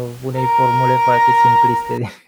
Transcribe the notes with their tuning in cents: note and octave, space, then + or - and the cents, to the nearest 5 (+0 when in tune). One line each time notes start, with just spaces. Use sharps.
A#4 +5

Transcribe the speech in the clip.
unei formule foarte simpliste